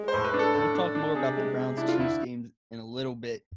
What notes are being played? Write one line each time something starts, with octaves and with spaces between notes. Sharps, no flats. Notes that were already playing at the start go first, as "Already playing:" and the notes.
Already playing: G#3
C5
A2
B4
D4
A4
A2 A4
D4
D4
C3 G#4
G#3
C3
D4 E4
F4
D2 E4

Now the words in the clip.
we'll talk more about the Browns Chiefs games in a little bit.